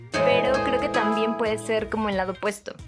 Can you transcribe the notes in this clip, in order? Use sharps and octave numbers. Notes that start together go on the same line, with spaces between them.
A2 E3 G#3 G#4 C5
G#4 C5
E4 G#4